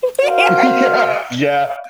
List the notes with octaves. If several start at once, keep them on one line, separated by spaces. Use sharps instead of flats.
F#4 A#4 C5 F5